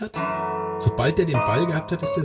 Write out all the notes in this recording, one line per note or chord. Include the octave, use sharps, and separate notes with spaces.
F#2 E3 A3
G#2 E3 D#5
C#5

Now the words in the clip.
hat. Sobald er den Ball gehabt hat, ist er